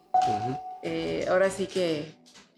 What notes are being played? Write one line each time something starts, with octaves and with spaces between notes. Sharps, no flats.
F#5